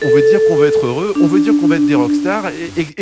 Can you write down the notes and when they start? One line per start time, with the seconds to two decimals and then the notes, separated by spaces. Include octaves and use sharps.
0.02 A4
1.15 D4